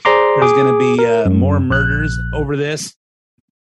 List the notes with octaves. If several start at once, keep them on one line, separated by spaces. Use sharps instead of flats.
G#4 C5 D5 A#5 C6 D6
G#4 D6
A#4
F#2
A#1 F#6